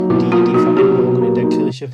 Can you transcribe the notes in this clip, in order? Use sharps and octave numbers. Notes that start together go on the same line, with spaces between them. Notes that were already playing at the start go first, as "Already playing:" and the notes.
Already playing: F#3 A#3 D#4
B2 E4
A#3 F4
D#4 F#4
F#3 G4
B2
A#3
D#4